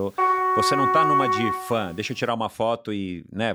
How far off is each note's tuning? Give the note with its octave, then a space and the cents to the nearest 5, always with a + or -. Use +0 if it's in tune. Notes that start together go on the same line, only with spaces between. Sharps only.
F#4 +10